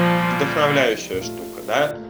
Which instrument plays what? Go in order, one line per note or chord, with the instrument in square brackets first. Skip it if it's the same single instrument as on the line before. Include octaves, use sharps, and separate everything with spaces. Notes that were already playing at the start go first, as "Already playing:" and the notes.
Already playing: [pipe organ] A#2 G3 A#3 [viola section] F3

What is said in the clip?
вдохновляющая штука, да.